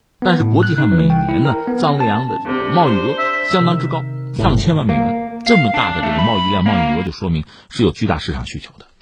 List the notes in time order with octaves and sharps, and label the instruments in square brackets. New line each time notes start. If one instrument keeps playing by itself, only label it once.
[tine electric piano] B3
A2
F#6
D#4
E3
G5
E4
A#4
B3
C#4
A5
[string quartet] C3 [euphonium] D4
[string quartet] C5
[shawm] E5
[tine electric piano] C3 [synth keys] D#3 A#4
[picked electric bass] G1 A2
[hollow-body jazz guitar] A#3
[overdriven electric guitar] F5
D4
A3
B5
A#3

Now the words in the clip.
但是国际上每年呢，藏羚羊的这个贸易额相当之高，上千万美元，这么大的这个贸易量、贸易额，就说明是有巨大市场需求的。